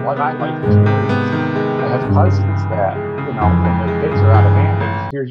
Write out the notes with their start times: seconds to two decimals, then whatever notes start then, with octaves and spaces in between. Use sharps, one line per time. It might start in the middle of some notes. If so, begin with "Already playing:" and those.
Already playing: C3 D#3 G#3 B3
0.16 B3
0.40 D#3
0.63 G#2 G#3
0.86 C3
1.09 B3
1.32 D#3
1.56 G#3
1.79 C3
2.01 G2 G#3
2.25 C#3
2.48 E3
2.72 F2
2.95 G#3
3.18 C#3
3.41 F2 E3
3.65 F2
3.88 G#3
4.11 G2 C#3
4.34 E3
4.57 F2
4.80 A1